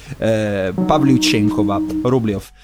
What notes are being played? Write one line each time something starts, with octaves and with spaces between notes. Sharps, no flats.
F#3 D#4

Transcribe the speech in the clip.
eh, Pavlyuchenkova Rubliov